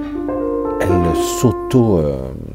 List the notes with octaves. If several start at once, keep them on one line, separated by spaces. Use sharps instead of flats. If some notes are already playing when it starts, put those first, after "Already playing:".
Already playing: D4
F4
C5
A#4
A4
F4
F4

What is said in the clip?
elle s'auto,